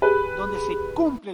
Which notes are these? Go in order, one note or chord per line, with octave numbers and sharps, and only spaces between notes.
G4 G#4 B4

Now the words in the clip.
donde se cumple